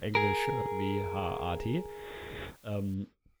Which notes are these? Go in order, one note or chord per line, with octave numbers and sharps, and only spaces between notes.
G#4 A#4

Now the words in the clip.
Englisch äh, W-H-A-T. Ähm,